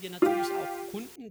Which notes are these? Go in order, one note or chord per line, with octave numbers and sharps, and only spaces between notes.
F4 G4